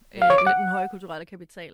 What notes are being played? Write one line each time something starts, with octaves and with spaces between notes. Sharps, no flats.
F5
C#5
D6
F#5